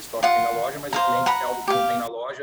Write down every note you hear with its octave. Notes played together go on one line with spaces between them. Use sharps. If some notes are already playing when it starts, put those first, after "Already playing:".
F4 F#5
C5 F5 A#5
F#5 A#5 B5
G4 F5